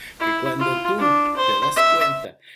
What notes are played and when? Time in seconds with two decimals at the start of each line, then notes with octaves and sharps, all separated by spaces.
0.20 E4
0.59 F4
0.99 D4
1.37 C5
1.76 E5